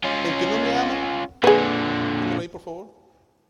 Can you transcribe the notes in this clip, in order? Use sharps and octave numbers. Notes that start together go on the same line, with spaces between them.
C#4 F4
A#2 D3 G#4 B4